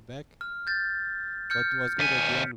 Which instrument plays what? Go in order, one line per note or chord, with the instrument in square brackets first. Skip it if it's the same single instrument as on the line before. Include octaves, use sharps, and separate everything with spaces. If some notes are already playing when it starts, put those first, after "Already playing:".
[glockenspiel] F6
G6 A6
F6 G6 C#7
[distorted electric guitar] D#2 G#5 [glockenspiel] B6 C#7